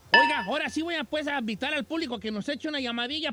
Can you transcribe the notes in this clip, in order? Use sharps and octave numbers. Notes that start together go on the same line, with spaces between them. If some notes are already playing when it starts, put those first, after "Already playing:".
A#5 A6 E7 F#7